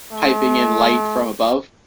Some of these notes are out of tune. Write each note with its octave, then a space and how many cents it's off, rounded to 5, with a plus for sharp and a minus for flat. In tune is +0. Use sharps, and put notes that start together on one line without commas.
A3 -45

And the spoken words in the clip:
piping in light from above.